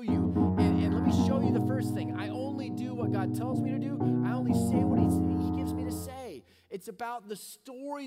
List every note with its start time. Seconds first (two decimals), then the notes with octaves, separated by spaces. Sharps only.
0.08 F2 G#2
0.25 F2
0.35 G#2
0.40 F#2
0.57 F2 G#2
1.06 F#2 A#2
1.18 F#2 A#2
1.30 F#2 A#2
1.43 G#2 B2
1.55 G#2 B2
3.01 G#2 B2
3.50 A#2 D3
4.00 B2 D#3
4.40 B2
4.49 F#2 A#2
4.73 F2 G#2
4.91 A#2
4.97 F2 G#2